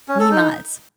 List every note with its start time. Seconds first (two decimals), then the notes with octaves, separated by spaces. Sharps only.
0.08 C#4
0.20 A4
0.31 D#4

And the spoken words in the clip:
Niemals.